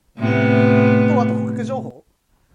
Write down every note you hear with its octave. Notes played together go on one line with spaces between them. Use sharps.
A2 C3 B3